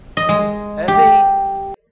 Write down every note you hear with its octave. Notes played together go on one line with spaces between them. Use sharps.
D#5
G#3
G4